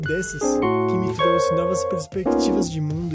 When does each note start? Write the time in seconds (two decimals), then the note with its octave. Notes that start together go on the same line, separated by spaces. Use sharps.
0.06 F#6
0.41 C4 D4 G#4
0.62 A2 F#4 C6 C#7
1.19 A#4 C5 C#5 C#6
2.26 A#3 B3 C#4 D#4 F4